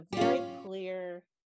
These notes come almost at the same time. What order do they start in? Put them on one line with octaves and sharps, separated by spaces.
G4 F4 C#4